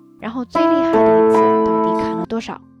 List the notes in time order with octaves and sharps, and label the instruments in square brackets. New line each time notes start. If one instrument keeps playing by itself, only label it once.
[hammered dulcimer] E4
A3
B5